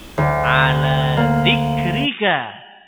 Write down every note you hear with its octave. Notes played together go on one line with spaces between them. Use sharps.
D2
A#3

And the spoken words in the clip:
ala dzikrika